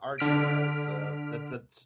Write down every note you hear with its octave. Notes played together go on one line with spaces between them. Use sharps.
D3 F6 B6 D7